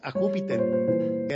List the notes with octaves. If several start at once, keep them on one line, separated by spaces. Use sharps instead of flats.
G3 C#5
A#2 C#5
C5
C5
E3 C5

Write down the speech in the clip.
a Júpiter, que